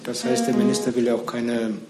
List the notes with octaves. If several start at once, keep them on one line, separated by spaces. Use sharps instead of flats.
A#3
G#3